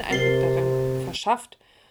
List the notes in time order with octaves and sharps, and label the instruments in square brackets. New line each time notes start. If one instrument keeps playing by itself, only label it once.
[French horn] C3 [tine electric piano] C4 A6 [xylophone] A#4 C7 G7